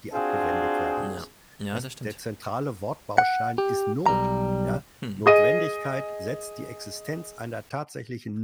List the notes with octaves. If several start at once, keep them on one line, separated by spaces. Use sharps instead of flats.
C4 D4 F4 F#4 G#4
F#5
G4
B1 G3 A#5
G#4 D#5 D#7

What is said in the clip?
die abgewendet werden Ja. muss. Ja, das stimmt. Der zentrale Wortbaustein ist Not. Ja, Hm. Notwendigkeit setzt die Existenz einer tatsächlichen